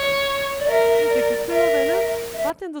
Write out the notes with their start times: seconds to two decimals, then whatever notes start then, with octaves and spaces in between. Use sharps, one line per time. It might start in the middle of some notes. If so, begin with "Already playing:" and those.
Already playing: C#5
0.60 D5
0.67 A#4 E5
1.09 D5
1.50 A#4 E5
2.33 E5